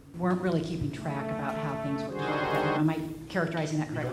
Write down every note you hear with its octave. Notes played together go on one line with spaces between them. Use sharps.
A3
D3 D#3 G3 F#4 G#4 C5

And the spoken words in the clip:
weren't really keeping track about how things were taught at that time. Am I characterizing that correctly?